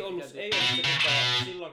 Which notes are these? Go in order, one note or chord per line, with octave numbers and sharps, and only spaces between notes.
C#3
B2
C#3
B2